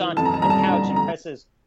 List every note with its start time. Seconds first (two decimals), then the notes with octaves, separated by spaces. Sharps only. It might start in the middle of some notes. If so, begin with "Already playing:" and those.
Already playing: E3
0.17 F2 A5
0.25 A#5
0.34 A5
0.42 G3 A#5
0.50 A5
0.69 D3
0.96 A#5